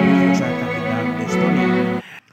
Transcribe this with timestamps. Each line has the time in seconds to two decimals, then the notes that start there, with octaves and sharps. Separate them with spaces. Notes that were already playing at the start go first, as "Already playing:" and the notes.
Already playing: C#3 F#3 A3 C#4
0.42 A2 E3 B3 C#5
1.27 A2 F#3 B3 A4
1.55 F#4